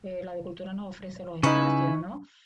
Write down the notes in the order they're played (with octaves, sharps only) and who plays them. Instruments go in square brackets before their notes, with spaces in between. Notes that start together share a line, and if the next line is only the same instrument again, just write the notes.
[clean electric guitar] C#3 [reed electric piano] D#4 C#6 [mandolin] E4 B4 G#5